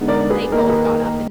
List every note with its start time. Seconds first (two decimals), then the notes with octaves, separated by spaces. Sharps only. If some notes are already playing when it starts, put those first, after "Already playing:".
Already playing: D3 G#3 B3 D#4
0.08 A#4 D5
0.30 G#4 B4
0.52 D#3 A#3 D#4 A#4
0.69 G#4 B4
0.85 A#4
1.02 A#4